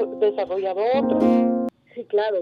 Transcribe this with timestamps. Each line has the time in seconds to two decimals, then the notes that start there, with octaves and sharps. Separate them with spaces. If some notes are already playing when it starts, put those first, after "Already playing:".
Already playing: C4 F4
0.94 A#3
1.02 C4
1.11 D#4
1.20 A#3 C4 F4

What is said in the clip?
desarrollado otras. Sí, claro.